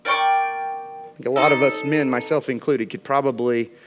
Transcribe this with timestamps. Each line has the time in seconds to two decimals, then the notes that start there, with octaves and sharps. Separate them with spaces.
0.05 A#4 D5 G5 C#6
1.36 D#4 A4